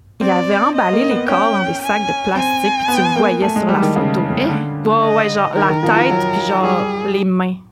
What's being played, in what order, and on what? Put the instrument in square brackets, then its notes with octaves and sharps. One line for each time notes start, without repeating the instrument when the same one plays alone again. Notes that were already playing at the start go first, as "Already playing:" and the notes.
[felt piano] C4 [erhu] D5
[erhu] D#5
[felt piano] A#3
B3
[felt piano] C#4 [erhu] G5
[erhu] G#5
[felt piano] C4 [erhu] G#5
[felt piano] B3
A#3
A3
G#3
G3
D#3
C#3
D3
[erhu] D#5
[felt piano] D#3 [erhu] A#4
[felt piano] D#3
F3
F3
F#3
[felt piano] G3 [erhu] G#4